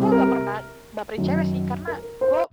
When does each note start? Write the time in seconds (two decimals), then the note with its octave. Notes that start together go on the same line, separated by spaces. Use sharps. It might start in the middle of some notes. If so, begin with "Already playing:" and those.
Already playing: C2 C3 G3
0.12 A#4
1.17 F#2 D#3 F#3
1.87 A#4
2.21 C5